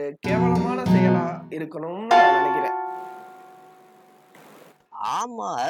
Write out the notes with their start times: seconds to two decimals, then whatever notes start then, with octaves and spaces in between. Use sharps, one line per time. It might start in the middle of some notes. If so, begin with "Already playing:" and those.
0.24 F2 B2
0.55 G3
0.86 B2 E3 F#3 G#3
2.11 F4 F#4 A5